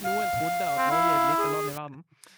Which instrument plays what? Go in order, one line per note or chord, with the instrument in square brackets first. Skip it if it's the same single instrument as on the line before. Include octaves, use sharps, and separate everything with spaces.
[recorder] F5
[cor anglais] C4
E4
[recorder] G#4